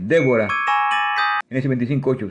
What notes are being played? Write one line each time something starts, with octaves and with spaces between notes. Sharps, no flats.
C#7 D7
C#6 D6 E6 G#6 D#7
G#5 B5 C#6 E6 A#6 E7
C#6 D6 A6 A#6 D#7 F#7
G#5 C#6 D#6 G6 A#6 B6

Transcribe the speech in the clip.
Débora, Génesis 25, 8.